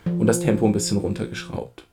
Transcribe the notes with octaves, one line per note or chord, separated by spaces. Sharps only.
F3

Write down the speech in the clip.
und das Tempo ein bisschen runtergeschraubt.